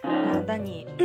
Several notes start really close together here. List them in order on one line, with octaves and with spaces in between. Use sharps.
C#3 F3 D#4 C#4